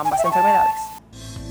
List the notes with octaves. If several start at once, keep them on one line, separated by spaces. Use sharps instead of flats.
G#5
G5
E5
C#6
A5